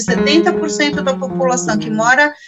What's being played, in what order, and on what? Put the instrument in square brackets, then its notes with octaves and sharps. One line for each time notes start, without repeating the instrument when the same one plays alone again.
[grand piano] F#3
G#3
G#3
F#3
F3
D#3